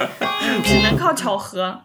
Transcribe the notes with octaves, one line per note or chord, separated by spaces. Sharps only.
G#4 G5 C#6 D6
C#2 G#2 G#3 C#4 C5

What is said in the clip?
只能靠巧合。